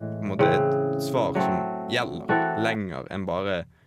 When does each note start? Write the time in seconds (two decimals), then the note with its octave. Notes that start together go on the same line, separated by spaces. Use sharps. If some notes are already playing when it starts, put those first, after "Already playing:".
Already playing: A2 E3 G#3
0.39 C#3 E3 C4
1.35 F#3 A3 C4
2.29 E3 C4 F#4 A4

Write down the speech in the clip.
måte, et svar som gjelder lenger enn bare